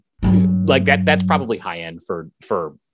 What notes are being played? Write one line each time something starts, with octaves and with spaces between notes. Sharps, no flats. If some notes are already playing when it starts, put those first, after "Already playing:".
G2 F#3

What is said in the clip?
like that that's probably high end for for